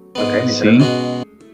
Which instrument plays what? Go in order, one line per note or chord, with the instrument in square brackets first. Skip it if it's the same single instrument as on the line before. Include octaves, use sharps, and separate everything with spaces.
[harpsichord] G#2 G#3 B3
B2 G#3 C#4 F#4